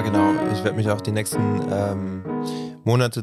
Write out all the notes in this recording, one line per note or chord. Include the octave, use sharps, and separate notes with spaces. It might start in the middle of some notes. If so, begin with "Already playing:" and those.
Already playing: F#2
D#4
F#3 D#4
F#2
D#3 G#3 B3
F#2
D#3 G#3 B3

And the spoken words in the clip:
genau. Ich werde mich auch die nächsten ähm, Monate